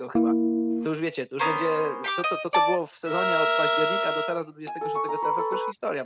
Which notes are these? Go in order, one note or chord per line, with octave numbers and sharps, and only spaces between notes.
A#3 E4
B3 C#4 A#4 C5
G4 C6 D6
D#5
D5 A5
A#4 E5
G#5
A4
C#6
A#5
B4
A4
B4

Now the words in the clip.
chyba. To już wiecie, to już będzie to co, to, co było w sezonie od października do teraz do 26 czerwca, to już historia